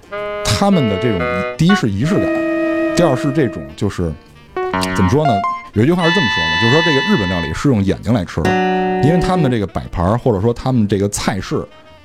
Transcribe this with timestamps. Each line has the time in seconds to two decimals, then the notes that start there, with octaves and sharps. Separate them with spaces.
0.12 G#3
0.72 A3
1.19 B2
1.69 F#4
2.06 E4 D#5
4.56 F#4
4.73 F#2
5.25 F5
5.44 C6
6.01 A5 B5
8.45 F#3 D4